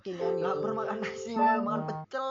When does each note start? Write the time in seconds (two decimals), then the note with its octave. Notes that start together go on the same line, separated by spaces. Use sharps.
0.20 G4 A4 C5
1.36 A#3 A4 D5 F5 A5
1.67 D#3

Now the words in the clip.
king kan gitu Lapar makan nasi, makan pecel